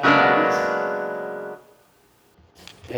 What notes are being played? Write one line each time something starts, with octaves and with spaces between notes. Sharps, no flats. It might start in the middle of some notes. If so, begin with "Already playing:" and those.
C#3 F#3 G#3 A#3 B3 D4